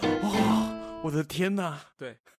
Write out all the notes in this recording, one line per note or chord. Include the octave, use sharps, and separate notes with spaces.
G2 D#3 G3 B3 F4
A2 F3 A3 C4 F4
E4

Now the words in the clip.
哇，我的天呐，对，